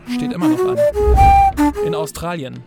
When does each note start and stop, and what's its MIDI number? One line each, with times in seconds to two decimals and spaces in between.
0.07 0.31 59
0.41 0.55 63
0.57 0.74 66
0.76 0.88 74
0.94 1.12 68
1.16 1.48 79
1.57 1.69 62
1.75 2.03 68